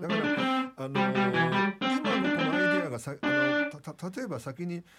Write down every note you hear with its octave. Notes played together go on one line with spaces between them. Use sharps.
A3
D4
C4
G3
G3
E3
G3
C4
A3
C4
D4
C4
D4
D4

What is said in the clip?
だからあの今のこのアイデアがさあのたた例えば先に